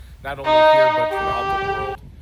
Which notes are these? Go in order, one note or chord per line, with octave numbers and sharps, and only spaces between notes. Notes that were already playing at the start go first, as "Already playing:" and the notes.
D#4
G4